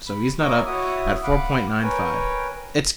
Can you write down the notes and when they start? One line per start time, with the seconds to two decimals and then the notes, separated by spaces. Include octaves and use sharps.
0.07 B5
0.41 A#3 E4 C#5 D#5 D6
0.66 E4 F#4 C#5 E5 D#6
1.23 F5 F#5 B5 D6
1.82 A#4 B4 C#5 G5 G#5